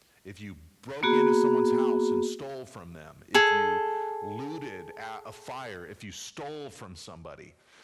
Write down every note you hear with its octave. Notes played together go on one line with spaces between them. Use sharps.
A#3 B3 F#4 G#4
G#4 A4